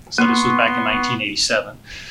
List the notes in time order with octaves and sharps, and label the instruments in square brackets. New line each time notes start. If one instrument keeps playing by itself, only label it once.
[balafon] A#3 [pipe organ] B3 C6 C#6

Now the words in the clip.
So this was back in 1987.